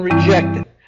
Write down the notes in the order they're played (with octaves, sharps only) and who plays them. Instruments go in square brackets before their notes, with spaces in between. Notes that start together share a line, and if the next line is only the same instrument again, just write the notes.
[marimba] G2 E3 G3 C4 E4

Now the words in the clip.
rejected.